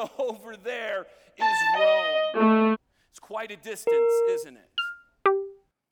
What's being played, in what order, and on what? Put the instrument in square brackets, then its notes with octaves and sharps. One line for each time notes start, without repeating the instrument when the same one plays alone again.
[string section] A5
D#5
A3
[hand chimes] A#4
[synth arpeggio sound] F6
G4